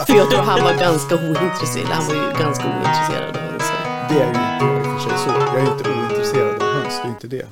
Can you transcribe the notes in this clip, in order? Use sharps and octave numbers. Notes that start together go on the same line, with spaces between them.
C#3 G#5
C#3 G#5
C#3 F#5
G#5
F#5
C#3
C#4
F#3 D#5
B2
F#3
C#4 C#5
B2
F#3
D#3 D#4
D#3
D#3
D#3 E4
B3
D#3
B3 E4
C#3
B3
F#3 F#4
G#4
C#3
A4
G#4
C#3
A4
A2 G#4
G#3
G#3
G#3 F#4
B3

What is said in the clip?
För jag tror han var ganska ointresserad, han var ju ganska ointresserad av hönsen. Det är ju inte jag i och för sig så. Jag är inte ointresserad av höns, det är inte det.